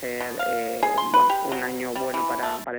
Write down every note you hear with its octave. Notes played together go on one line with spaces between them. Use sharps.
B2
F5
G#4
C6
B4
G4
F#3
G3
E3
A3